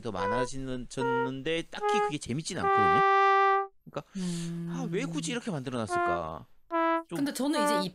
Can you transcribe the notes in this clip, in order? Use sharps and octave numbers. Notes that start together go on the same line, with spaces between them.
B4
A#4
G#4
G4
F4
E4
D4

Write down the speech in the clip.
더 많아지는 졌는데 딱히 그게 재밌지는 않거든요. 그러니까 아왜 굳이 이렇게 만들어놨을까? 좀- 근데 저는 이제 이